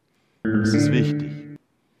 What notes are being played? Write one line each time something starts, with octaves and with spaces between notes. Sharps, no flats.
A2
G#2
A2
D3